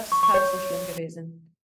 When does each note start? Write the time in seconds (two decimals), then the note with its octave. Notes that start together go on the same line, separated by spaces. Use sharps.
0.12 C#6
0.23 C#6
0.34 C#5